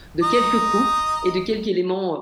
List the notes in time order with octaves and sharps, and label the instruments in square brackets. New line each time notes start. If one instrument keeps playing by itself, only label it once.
[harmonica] D#5 A#5 D#6